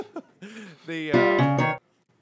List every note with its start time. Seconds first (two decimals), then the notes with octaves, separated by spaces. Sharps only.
1.13 G3 F4
1.38 C#3
1.58 D#3 C#5